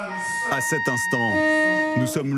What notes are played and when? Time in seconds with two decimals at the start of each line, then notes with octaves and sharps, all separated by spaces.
0.11 A#5
1.31 D#4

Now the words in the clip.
À cet instant, nous sommes